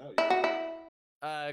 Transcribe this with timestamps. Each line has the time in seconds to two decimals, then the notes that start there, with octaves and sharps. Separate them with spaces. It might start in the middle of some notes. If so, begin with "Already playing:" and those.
0.18 E4
0.30 F#4
0.44 E4